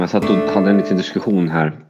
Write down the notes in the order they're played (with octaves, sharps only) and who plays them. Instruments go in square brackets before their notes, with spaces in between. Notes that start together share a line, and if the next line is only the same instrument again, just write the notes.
[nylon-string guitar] A3 D4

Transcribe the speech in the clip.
Jag satt och hade en liten diskussion här